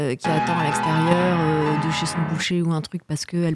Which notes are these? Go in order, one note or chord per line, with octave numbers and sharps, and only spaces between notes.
B2 G#3 G#5
G#5
A5
A5
B2 G#3 A5
B5
A5
G#5
E2 C#3 G#3
B5
E2 C#3 G#3 A5
G#2 F#3 A3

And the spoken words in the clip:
qui attend à l'extérieur euh, de chez son boucher ou un truc parce que elle